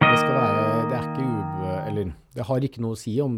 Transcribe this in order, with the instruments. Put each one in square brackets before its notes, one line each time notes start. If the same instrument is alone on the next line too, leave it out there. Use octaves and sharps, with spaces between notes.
[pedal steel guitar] D#3 A#3 D#5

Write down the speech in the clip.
Det, skal være, det, er ikke ube, eller, det har ikke noe å si om